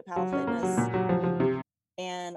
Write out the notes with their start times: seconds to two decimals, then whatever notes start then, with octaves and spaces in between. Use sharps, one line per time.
0.16 F#3
0.33 C#4
0.47 A#3
0.63 F#3
0.77 A#2
0.94 F#3
1.09 F3
1.24 F3
1.40 C3